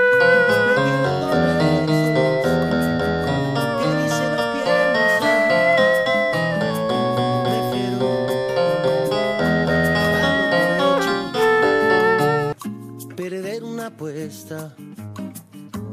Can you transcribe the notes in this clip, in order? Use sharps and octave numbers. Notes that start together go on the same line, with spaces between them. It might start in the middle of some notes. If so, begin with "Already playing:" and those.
Already playing: B4
F3
G#3
C#3 C5
F#2
D#5
E2 D5
D#3 E5
D#3 E5
C3
E2 D#5
E2
E2
C#3
A#3 D5
C#5
D#3
D5
A#3
A#3
F3 D5
A3 D#5
D4 E5
F3
C4 D#5
C4 E5
E3 D#5
D5
A2
C#5
B2
B2
B2
B2
C3 D5
C3
F3
C3
G#3 E5
E2 D#5
E2 D#5
G#3
C#4
F3
C#4 C#5
G4
F4
B3 A4
G2
F#3
D3